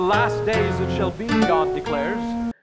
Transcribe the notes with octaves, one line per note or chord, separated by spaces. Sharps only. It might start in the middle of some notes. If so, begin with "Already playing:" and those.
A#2 G#4 D#5
F2 C3 F#3
A3 D4
F#4 D5
A#3